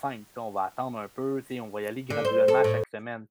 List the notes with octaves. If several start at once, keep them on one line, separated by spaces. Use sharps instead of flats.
D3
C5
A4
A2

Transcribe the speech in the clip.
5. On va attendre un peu, on va y aller graduellement chaque semaine.